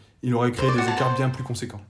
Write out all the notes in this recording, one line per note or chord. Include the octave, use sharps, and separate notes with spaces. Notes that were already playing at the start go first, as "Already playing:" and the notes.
C5
D5
F#4
A5
C5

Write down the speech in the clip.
il aurait créé des écarts bien plus conséquents.